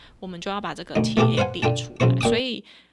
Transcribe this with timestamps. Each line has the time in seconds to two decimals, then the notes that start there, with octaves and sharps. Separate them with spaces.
0.96 D2 D#4
1.17 A3 B3 F4 G4 A4
1.37 B4 C5 F5 F#5 G#5
1.62 D3 F4 G5 A5
2.00 C#3 F#3 E4 C5 C#6
2.21 A#2 G5 D#6